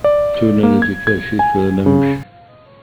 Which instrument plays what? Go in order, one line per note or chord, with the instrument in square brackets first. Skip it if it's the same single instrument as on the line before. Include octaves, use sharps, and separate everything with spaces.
[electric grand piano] D5
A#3
G#6
G#6
G#5
C#3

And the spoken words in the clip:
söylenecek her şey söylenmiş.